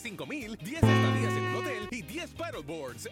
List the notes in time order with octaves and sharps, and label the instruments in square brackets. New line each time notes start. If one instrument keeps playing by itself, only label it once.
[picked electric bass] A2 [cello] C4 F#4
[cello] F#4